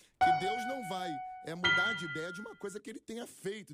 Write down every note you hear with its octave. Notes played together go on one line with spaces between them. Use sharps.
F#5
F6 B6 G7